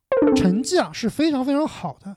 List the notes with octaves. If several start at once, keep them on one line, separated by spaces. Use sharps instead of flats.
C5
A#4
D4
A4
C4